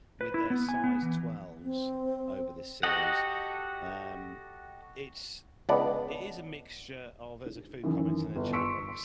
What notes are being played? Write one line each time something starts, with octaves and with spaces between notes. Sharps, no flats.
B4
E4
B3
G#5
B3
E3
C4
F#4 G4 A4 D#5 F#5
C#2 B3 D4 D5 D#5 F#5
F#2 D#3 E3
G1
C6 C#6 E6 B6 C#7 D7